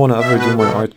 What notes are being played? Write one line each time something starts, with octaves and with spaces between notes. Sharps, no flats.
B2 E5
B4
B2 A4